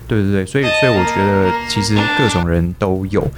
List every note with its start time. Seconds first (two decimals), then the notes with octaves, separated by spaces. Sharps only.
0.63 D#5 A5
0.95 A#3
1.41 A#3
1.96 D4